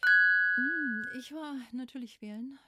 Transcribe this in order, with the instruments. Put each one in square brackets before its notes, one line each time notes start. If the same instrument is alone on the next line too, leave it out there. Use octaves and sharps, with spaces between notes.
[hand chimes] F#6 G#6